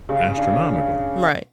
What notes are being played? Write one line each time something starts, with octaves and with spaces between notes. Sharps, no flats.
C#3
D4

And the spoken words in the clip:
astronomical. Right.